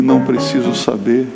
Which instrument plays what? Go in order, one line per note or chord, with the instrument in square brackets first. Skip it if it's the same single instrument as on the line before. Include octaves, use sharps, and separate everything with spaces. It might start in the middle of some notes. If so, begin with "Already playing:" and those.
[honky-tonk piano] C3 G3 A#3
D#2 C#4
C#3 F3 G#3